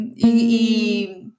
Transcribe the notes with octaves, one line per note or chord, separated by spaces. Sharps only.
A#3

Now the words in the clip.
y, y,